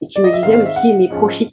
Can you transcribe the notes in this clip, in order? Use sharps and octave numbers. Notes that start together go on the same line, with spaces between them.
D5
D#5
E5
G#2 D#3 G#3 C4 F5
F5
E5
F#5
G#2 F3 G#3 C#4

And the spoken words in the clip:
qui me disait aussi mais profite,